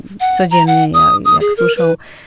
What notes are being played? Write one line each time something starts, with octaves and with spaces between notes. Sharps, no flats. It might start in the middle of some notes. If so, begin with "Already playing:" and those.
F#5
A#5
F#5
D#6
D#6
G#4
A#4
B4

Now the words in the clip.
codziennie, jak, jak słyszą